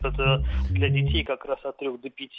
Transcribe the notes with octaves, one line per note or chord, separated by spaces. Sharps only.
G1
C#3
B1
C2
F#2
C#3
D2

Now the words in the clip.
Это для детей как раз от 3 до 5.